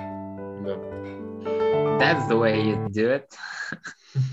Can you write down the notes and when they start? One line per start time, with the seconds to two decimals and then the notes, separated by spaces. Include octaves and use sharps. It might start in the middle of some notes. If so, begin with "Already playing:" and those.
Already playing: G2 E5 A5
0.10 G2
0.38 G3 B4
0.64 G3 A4 D5
0.83 D5
0.91 G2 B4
1.19 A3
1.45 A3 A4 D5
1.60 A4
1.72 D3 E5 A5
1.86 A5 D6
1.99 A2 G5 B5
2.27 A3
2.53 A2